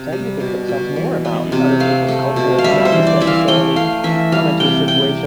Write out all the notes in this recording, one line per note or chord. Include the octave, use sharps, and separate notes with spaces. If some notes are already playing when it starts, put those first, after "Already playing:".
Already playing: C3
G3
B2
B2
E3
B3
C3
A3 F5
A3
B2
F5
G3 E5
C5
E3
D5
E3 E5
F5
A3 G5
A3 F5
E3 E5
G3 F5
C3 G5
C3 G5